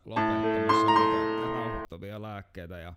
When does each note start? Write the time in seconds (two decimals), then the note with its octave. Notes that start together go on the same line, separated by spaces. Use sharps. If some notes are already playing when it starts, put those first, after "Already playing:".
0.16 A2 A5
0.43 A3
0.69 A2 C6
0.88 A#5
0.96 A3 C6